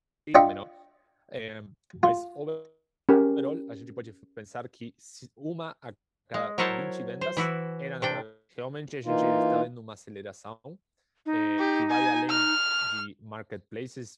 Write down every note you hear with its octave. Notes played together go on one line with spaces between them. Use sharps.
D4 F4 D#5 E5 G5 C#6
F4
C#4 G4 A#4
G#3
F#3 E4 A#4 C5 C#5 A5
C5
E3 E4 F#4
C3 D4 G5
E3 A#3 D#4 F4
D#4
G4
G#5
F6